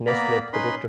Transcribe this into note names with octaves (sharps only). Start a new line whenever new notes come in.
A#3 B3 D5 A#5 B5
C#4 D#4 B4 B5 C6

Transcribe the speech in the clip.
Nestle-Produkte